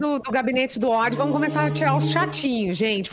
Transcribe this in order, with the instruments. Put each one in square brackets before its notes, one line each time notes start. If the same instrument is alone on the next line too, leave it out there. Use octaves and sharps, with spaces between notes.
[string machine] D3 D#4 G#4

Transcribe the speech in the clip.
do, do gabinete do ódio vamos começar a tirar os chatinhos, gente.